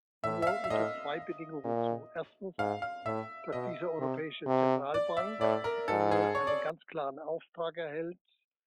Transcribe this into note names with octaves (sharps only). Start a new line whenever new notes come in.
A2 E5
E5
F5
E5
A2 D#5
A#2
G#2 F5
F5
A2 E5
B2 D#5
C3
C3
D5
E5
A2 D5
A#4
G#2 A4
G#4
C#5
D5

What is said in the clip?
nur unter zwei Bedingungen zu. Erstens, dass diese Europäische Zentralbank äh, einen ganz klaren Auftrag erhält,